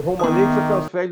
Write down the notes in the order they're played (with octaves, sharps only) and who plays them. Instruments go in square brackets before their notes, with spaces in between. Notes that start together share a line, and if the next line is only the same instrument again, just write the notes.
[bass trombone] D#3 [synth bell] B3 D#6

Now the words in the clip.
romaneio que você transfere